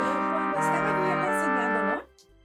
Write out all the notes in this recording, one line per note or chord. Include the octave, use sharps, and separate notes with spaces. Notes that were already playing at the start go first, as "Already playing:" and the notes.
Already playing: G3 C4 D#4 G4
D#3 G3 C4 D#4 A#4
G3 D4 A4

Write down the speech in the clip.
Cuando estaba allí él enseñando, ¿no?